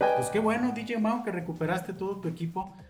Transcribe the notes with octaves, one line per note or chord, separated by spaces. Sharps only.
B4 D5 D#5 G5 G#5